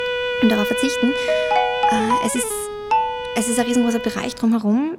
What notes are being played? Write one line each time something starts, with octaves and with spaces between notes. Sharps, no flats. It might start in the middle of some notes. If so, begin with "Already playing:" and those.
Already playing: B4
D#5
G#5
F#5
G#5
A4
B4 B5
C#5
B4
A4
G#4
B4 A5